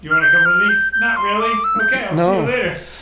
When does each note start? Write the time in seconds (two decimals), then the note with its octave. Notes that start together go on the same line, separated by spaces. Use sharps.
0.11 F6
0.22 G6
0.45 F6
0.69 G6
0.92 G6
1.16 C6
1.40 D6
1.64 E6
1.79 G6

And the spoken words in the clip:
You want to come with me? Not really. Okay, I'll see you later."